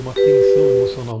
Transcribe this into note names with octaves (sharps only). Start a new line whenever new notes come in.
G4 B4